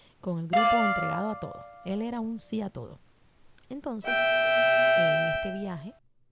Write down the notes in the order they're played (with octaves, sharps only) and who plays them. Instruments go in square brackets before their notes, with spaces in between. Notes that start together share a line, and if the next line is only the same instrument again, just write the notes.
[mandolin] D5 F5
[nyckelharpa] E5 G5